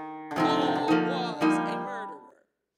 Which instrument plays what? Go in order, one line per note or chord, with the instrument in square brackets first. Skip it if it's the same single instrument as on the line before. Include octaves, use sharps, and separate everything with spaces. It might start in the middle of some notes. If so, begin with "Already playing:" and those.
Already playing: [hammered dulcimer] D#3
D3
[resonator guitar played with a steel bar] G#2 F3 C4 D#4 [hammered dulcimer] C3
[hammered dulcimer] D3
C3
D3
[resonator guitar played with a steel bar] F3 A#3 D#4
[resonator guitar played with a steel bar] F3 A#3 D#4 [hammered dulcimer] G3